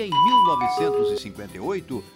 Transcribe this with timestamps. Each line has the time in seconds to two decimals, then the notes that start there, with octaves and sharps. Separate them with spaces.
0.12 B5
0.28 B5
0.45 D6
0.61 F#5
0.77 G#4
0.94 G#4